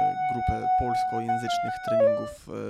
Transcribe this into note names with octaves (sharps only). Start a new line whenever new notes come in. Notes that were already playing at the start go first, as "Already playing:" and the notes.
Already playing: F#5
F#5
F5
F#5
E5
C#5
D5